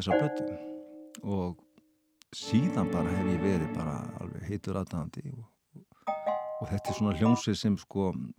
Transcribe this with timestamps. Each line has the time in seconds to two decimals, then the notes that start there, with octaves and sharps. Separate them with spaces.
0.10 D#4 C5 D5 F#5 G#5
2.44 A2 F#3 A#3 C#4 D4 A4
6.07 D#5 G5 A#5 D#6
6.27 D#5 F5 F#5 G#5 C6
6.86 F#4 G4 D#5 G5 G#5
7.25 E4 D#5 F#5 B5 D6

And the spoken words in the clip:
þessa plötu. Og síðan bara hef ég verið bara alveg heitur aðdæðandi og, og þetta er svona hljónsvið sem sko